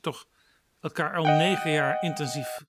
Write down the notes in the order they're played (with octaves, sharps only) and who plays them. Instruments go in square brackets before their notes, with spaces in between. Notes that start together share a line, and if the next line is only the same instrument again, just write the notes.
[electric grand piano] D#5 F#5 G5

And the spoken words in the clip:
toch elkaar al negen jaar intensief